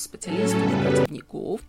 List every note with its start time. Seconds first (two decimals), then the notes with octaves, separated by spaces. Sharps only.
0.22 A2 F#3 C#4 A4
0.55 F#2 C#3 G3 B3 B4